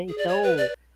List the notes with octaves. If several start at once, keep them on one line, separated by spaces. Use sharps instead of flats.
G#4
D5
C#5
B4
D5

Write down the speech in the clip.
Então,